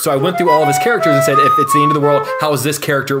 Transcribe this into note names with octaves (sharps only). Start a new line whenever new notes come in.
G#4
F5
B5
F#5
E5
D#6
C#6
A4
C5